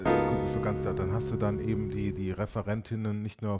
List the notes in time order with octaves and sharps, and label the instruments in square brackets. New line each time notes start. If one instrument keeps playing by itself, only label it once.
[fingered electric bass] C#2 [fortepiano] A#3 B3 A4 [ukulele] D#4 F4 [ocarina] F#4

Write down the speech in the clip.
gut, ist so ganz da, dann hast du dann eben die, die Referentinnen nicht nur